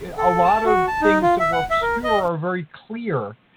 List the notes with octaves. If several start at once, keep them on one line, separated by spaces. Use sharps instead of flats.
A4
A5
F#4
A5
D#4
F4
E5
F#5
E5
A#4
D#5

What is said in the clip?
a lot of things that were obscure are very clear.